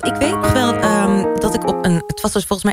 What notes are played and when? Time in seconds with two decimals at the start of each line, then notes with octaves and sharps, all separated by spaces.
0.03 G#2 F5 F6
0.23 G#2
0.32 C#6
0.42 G#2 D#5 D#6
0.63 A#3 D#5 D#6
0.83 F3 C#5 C#6
1.04 A#3
1.24 D#4 A#4 A#5
1.44 F3
1.64 C4 G#4 G#5